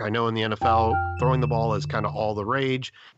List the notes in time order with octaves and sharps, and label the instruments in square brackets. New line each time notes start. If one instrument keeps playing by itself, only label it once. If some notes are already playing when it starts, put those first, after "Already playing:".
[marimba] F2 [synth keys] G5
[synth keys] G5 F6
D3 E7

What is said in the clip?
I know in the NFL, throwing the ball is kind of all the rage.